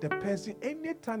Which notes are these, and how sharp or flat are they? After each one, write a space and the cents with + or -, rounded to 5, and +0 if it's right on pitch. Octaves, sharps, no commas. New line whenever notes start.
F#4 +25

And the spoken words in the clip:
the person, anytime